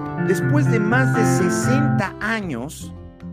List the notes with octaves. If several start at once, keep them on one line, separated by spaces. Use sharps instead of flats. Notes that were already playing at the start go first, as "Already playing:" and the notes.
Already playing: D3 D4
F3
C3
F3
C3
C3 F3 C4
A2 A3
A2 C3 C4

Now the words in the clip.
después de más de 60 años,